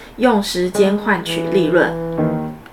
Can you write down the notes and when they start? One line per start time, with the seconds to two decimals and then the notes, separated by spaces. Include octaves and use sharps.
0.75 G#3
1.23 E3
1.85 E3
2.17 D#2 D#3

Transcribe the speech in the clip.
用时间换取利润。